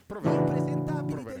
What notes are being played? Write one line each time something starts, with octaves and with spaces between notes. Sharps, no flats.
A2 C#3 E3 D4 F#4 B5